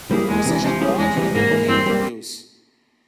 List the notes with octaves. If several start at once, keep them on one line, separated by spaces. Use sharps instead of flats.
G3 A#3 E4 G#4
E2 G#3
C3 E3
C3 F3
G3 C#4 E4 G#4
E2 G#3
C3 E3 G3
G#2 A#3
E3 G#3
G2 C4
G3 A#3